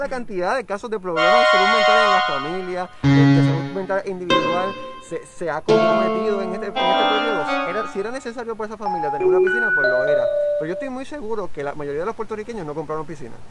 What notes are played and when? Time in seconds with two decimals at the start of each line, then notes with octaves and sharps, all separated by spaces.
1.17 D#5 F#5 C6 C#6 F6
3.04 C#3
4.30 C5
5.69 A3 C5 F5
6.76 B3 C4 D#4 E5
6.94 D4 F6
7.47 C#4 F#5 D#6 F6
8.86 G#5
9.20 F#4
9.47 F#6
9.84 D#5
10.08 D5